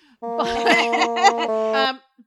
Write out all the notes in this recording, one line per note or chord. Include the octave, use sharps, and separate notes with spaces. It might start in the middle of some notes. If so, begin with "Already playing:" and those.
A#3
A3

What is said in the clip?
But um